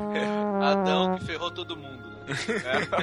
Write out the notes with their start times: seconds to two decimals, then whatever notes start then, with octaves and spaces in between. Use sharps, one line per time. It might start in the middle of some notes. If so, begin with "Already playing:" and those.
Already playing: G#3
0.52 G3
0.82 F#3